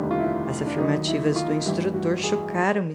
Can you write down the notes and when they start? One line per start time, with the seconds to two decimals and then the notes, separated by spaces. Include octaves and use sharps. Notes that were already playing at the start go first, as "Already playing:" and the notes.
Already playing: F1 D#2 D3 G3
0.11 F4
0.19 E4
0.66 D4
0.78 D#2 D#3 F#3 A#3 D#4
1.07 E4
1.36 F4
1.65 A1 G2 E3 G3 E4
1.94 F#4
2.24 G#4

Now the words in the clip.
As afirmativas do instrutor chocaram-me